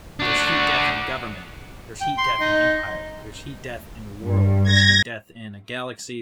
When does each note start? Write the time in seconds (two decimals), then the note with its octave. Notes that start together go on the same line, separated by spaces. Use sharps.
0.20 D4 F#4
2.01 G5
2.18 C6
2.40 D#4
4.23 G2
4.63 G#6 A#6